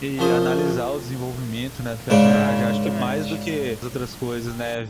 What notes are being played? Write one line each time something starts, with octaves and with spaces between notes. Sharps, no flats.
F#2 F3 C5 D#6
G#2 C#3 D4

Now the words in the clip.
E analisar o desenvolvimento, né, personagem. É, Acho que mais do que as outras coisas, né?